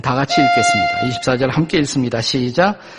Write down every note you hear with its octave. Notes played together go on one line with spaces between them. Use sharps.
F5